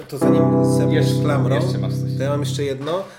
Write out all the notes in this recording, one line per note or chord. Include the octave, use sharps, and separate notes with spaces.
G2 C3 E3